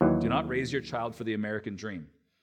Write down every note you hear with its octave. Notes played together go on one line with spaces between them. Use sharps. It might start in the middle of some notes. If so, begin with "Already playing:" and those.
D#2 E3 F#3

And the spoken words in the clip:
Do not raise your child for the American dream.